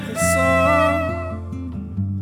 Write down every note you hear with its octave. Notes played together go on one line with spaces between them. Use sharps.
E5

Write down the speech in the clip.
presang.